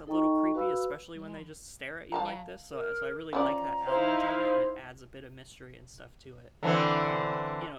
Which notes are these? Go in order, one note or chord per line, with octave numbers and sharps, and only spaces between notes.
D#4 A4 D#5 G5 A#5 C#6
F#4 B4 F5 B5 E6
F5 A5 A#5
A#4
F3 C#4 D5 A#5
D#4 E4 C5 F5
D3 E3 C4